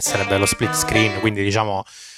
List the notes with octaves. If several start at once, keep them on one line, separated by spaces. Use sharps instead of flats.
A#3 C4 D4
A#3
D#3 B3
E4 F#4 D5